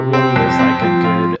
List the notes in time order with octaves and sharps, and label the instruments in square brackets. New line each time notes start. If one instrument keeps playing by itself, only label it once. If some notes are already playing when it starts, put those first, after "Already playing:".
Already playing: [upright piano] C3
C4
F2
C4
F3
F4